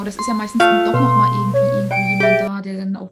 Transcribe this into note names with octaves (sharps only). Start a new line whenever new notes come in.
C6
A3 F4 F5
B2 B4 C6
C#5
D5 G5 D7
G4 G#4 E5